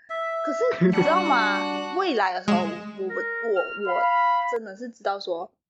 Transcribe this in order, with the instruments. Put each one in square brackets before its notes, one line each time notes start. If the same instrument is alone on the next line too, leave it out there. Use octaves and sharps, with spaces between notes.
[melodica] E5
[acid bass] G3 [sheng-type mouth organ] D4 [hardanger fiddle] F#4 F#5
[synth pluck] G#3 E7
[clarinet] A#4
F6
[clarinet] F5 [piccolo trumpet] B5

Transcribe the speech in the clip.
可是你知 道吗？未来的时候，我我我。真的是知道说